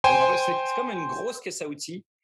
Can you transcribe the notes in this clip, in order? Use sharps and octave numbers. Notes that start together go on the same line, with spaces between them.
C5 G5 G#5 C6